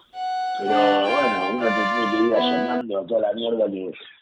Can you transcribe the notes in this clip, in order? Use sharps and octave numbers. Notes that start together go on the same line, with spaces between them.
F#5
D4 F#5
F4 G5
F4 D5
B3 E4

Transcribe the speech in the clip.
Pero, bueno, uno te tiene que ir ayornando a toda la mierda que,